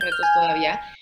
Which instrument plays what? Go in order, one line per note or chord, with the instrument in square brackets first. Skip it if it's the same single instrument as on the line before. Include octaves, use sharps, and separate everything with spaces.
[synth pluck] G6
F6
G#5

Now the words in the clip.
retos todavía.